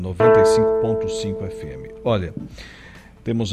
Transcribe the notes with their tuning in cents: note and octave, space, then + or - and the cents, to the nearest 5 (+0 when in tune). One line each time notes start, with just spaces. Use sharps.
A3 +10 E4 +0